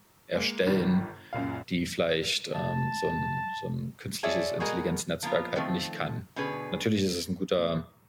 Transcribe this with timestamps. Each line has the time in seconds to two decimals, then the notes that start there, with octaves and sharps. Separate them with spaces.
0.35 G#3 A#3
0.67 G1 D#3 G3 A6
1.33 C#2 F#2 A#2 F5
2.54 A5
4.23 F4 G#4 A4 C#5 D5 E5
4.60 B2 G#3 F#4 G#4 A#4
5.23 F3 A#3 B3 F4
5.56 D#3 F3 A3 C4
6.36 B2 D3 C#4 G#4 B4